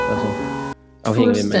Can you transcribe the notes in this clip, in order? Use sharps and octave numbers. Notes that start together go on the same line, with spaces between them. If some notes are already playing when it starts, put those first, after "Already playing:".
Already playing: E1 B4
D#2
C#3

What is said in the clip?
Altså, afhængig af,